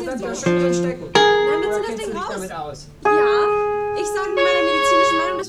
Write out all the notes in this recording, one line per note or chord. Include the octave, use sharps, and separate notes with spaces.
F3
G#4 A#4
G#4
C#5